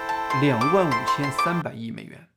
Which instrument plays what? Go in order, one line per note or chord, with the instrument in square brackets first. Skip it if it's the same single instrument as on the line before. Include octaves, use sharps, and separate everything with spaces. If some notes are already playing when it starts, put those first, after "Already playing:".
Already playing: [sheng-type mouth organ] E4 A4 C5 G5
[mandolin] A5
C6
D6
C6
C6
C6
D6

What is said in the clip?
两万五千三百亿美元。